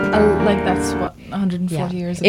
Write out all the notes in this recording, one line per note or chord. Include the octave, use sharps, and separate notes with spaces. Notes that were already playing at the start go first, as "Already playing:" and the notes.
Already playing: D3 G3 A#3 F6
E2
A#3
D3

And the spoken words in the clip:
a, like that's what 140 years ago.